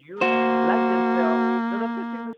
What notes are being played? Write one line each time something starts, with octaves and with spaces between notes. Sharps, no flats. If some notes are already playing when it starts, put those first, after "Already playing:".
A#3 F#4 C5